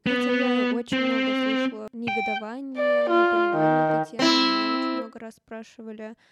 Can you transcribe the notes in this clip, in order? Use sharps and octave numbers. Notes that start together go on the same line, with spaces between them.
B3
C4
G5
D5
F4
D#3
C4 E4